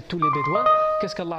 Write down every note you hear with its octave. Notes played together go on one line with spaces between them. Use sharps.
D6
C6
C6
D#5
D#5